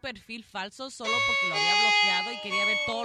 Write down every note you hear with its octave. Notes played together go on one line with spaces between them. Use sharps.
C#5
G#4
C#6